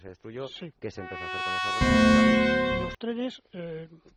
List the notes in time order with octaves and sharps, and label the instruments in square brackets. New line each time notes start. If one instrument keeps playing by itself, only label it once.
[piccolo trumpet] F#4
[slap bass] D1 A2 B3 [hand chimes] A3 [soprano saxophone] C5